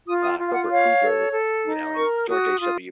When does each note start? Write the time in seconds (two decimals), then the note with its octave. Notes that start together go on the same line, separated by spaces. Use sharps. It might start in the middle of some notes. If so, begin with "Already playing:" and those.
0.07 F4 D#6
0.22 D#6
0.38 F4
0.49 F5
0.54 F#5
0.70 C#5 F5
1.02 A4
1.33 A4
1.65 D#4
1.96 A#4 C#6
2.17 F6
2.28 F#4 D#6
2.60 F4